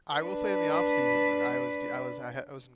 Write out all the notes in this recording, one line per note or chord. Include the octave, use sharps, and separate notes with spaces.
D4 B4